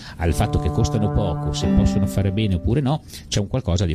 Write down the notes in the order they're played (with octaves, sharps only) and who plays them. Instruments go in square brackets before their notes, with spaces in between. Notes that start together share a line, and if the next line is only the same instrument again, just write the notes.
[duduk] D3
[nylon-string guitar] G3 C4